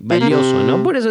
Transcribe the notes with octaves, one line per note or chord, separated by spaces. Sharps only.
F3
A#3
C3